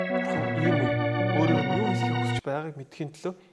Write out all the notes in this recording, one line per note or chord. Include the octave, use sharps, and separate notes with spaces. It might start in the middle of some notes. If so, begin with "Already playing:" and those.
Already playing: F#3 C#5 E5
B3
A#2
D4 D5 F#5
A#2
F#3
G5
B3 F#5 A#5
A#2
B3